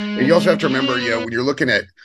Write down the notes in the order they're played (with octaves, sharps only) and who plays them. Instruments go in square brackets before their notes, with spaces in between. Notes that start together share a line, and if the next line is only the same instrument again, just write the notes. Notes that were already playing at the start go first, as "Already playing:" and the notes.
Already playing: [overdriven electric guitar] G#3
G#3
B3
C#4
C4
B3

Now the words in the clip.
And you also have to remember, you know, when you're looking at